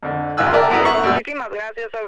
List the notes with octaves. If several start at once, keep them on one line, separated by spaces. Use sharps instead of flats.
F2 D3
C#2 F#2 F4 G#5 E6 F#6
A#4 D5 E5 G5 A5
F#2 B3 E4 A#5 D#6
E5 F#5 C#6
F#2 A#2 G3 E6